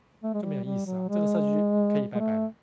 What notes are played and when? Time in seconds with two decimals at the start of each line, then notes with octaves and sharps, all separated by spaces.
0.24 A3
0.34 G#3
0.42 G3
0.65 G3
0.86 F#3
1.09 G#3
2.15 G#3
2.19 A3